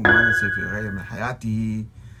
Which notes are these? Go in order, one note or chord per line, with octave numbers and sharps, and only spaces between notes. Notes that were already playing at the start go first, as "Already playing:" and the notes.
F#6 G#6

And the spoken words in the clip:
وماذا سوف يغير من حياته